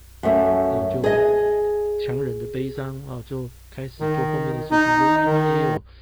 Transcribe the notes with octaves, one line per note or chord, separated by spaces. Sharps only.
F#2 A3
G#4 D#5
D#3
D#4
D#3